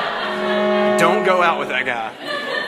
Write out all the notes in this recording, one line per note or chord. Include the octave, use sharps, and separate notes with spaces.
G#3 F#4